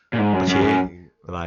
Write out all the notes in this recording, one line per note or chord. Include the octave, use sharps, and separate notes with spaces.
A#2
G#2
F#2
F#2
F#2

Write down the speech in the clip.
不清，对吧？